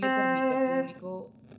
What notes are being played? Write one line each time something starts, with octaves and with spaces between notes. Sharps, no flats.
C4